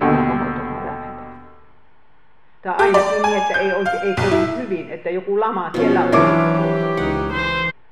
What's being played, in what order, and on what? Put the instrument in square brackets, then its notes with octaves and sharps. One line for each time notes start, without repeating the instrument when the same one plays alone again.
[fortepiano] D#2 B2 D3
[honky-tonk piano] G4
D5
G#5
G6
F5
B1
E4
[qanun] B2 F3 [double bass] C#4
[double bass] E3 F#3 [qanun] D4 A#4 C5 [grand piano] E4 C#5 D6
[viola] G4
[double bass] C#2 D#4 [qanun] F#5
[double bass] E3 [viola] C5